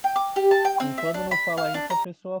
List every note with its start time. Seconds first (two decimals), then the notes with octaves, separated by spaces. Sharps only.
0.04 G5
0.16 D6
0.36 G4
0.51 A5
0.65 G5
0.80 C4
0.98 E5
1.14 D4
1.31 B5
1.58 F5
1.74 D4
1.90 A#5